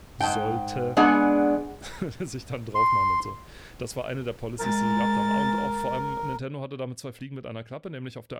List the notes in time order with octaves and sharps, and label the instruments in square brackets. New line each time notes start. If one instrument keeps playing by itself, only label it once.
[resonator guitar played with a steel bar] G#2 G5
G#3 B3 D4 G#4 F#5
[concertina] C6
[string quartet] G#3 A6 [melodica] A#4